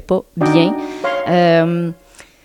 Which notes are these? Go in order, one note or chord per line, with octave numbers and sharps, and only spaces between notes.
D4 D#4 F#4 D5 D#5 G5
C#5 F5 C6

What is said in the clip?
pas bien. Euh,